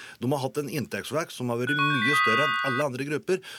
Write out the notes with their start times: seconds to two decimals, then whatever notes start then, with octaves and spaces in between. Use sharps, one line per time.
1.67 F#6
1.79 C#6
1.90 G6
2.02 B6
2.13 D#6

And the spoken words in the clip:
De har hatt en inntektsvekst som har vært mye større enn alle andre grupper.